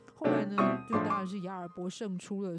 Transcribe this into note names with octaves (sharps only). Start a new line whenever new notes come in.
C3 D#3 F#3 A3 D4
B2 G3 C4 E4 C#6 D#6
A2 F3 A3 D4 C6 D6
C6 D6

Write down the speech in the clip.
后来呢，就当然是雅尔伯胜出了。